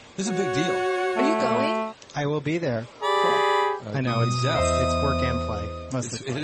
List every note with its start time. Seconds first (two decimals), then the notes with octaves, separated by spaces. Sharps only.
0.25 F#4 C#5 F#5
1.17 A3
3.02 G4 G#4 D5 B5
4.07 B2 D#6
4.54 E2 C5 D#5 E5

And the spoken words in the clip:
this is a big deal. Are you going? I will be there. cool. Uh, I know it's, deaf. it's it's work and play. It's, Mostly it play.